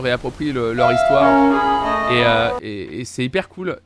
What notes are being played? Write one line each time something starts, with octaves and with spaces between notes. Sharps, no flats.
E5 F5
C#4 A#4
G#4 B5
A3 D#5
B3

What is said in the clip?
réapproprient leur histoire. Euh, et, c'est hyper cool.